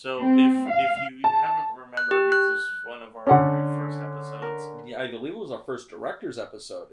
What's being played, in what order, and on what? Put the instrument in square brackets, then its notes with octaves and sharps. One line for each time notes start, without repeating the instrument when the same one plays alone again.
[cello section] C4
F5
[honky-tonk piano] A5
[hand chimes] F#6
G4
F#6
[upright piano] D3 C#4 [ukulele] D4 A4 F#5
[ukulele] A#4